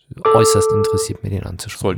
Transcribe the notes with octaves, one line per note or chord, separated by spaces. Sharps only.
A4 D6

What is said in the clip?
äußerst interessiert, mir den anzuschauen.